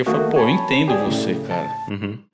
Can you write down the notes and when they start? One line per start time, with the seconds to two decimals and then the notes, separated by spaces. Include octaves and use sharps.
0.06 D#3 A3 A#3 D#4 F#4 D#5
0.36 C#5 G#5 A5 B5
0.88 G4 G#4 D5
1.06 A2 C#3
1.51 A5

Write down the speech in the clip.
Eu falei, pô, eu entendo você, cara. Uhum.